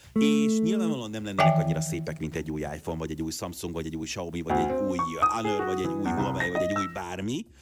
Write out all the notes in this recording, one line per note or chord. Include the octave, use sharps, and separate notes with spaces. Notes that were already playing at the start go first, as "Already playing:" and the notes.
A3
D#3 E3 E5 G5 G#5
D2
C4
C#6
D#6
G#4
F#4
E3
E2
C2
A#6
D#5
E6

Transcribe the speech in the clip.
és nyilvánvalóan nem lennének annyira szépek, mint egy új iPhone, vagy egy új Samsung, vagy egy új Xiaomi, vagy egy új Honor, vagy egy új Huawei, vagy egy új bármi,